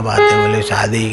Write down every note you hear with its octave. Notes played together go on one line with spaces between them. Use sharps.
G#4